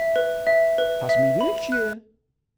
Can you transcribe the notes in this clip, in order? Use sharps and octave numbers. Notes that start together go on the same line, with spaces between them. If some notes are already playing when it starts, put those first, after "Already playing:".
Already playing: E5
B4
E5
B4
E5
B5
F#6